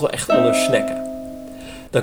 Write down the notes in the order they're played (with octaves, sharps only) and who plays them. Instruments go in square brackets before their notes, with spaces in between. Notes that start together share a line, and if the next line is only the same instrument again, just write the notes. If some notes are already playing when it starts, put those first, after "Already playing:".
[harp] C4 D#4 E5